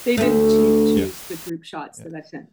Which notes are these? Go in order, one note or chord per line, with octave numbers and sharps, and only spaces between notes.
D2 A3